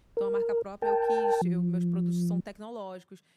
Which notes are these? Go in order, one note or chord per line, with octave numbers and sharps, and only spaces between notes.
A#4
A#4 G5 A5
F3